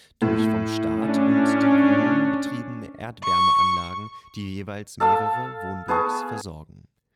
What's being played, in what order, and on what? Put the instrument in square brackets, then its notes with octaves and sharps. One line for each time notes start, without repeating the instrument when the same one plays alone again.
[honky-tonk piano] A2
[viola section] C#4 D4
[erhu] C#6
[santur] A4 F5 A5 E6
B3 G#4 A5 C#6